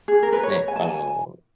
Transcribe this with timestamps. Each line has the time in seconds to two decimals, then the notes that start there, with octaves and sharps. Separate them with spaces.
0.08 G#4
0.23 A#4
0.33 B4
0.43 C#5
0.68 G#5
0.76 A5
0.82 G#5